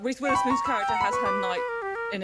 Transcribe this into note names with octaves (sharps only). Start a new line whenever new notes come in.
F#5
C#6
G5 B5
A#5 C#6
B5 E6
G5
A#5
F#5
B5
B4 C#6
D6
B4
A#4
G4
A#4